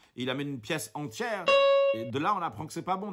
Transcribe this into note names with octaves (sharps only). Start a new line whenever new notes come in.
C#5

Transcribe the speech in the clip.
et il amène une pièce entière, et de là on apprend que c'est pas bon.